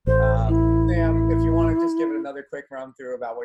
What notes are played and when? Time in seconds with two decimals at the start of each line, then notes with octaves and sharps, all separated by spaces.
0.07 A1 C5
0.49 E4
0.95 E4